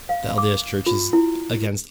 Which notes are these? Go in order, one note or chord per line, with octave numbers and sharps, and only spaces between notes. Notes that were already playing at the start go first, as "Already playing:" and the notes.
F5
D6
F4
E4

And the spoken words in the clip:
the LDS church is against